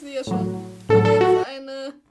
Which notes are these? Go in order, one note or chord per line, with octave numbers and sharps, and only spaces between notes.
A2 F#3
A2 F#3 A4
A4
F#4